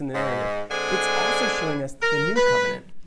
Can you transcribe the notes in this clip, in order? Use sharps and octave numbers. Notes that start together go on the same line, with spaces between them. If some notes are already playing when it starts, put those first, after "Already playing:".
G#2
D3 G#3 C4 D4 G#5
A#4
B4